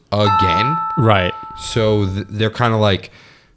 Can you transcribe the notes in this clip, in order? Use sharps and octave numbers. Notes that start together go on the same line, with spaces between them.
A5 E6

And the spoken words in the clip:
again. right. So th- they're kind of like